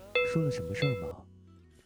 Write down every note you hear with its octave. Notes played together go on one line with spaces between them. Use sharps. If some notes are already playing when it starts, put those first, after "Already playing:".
B4
B4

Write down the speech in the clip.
：“说了什么事儿吗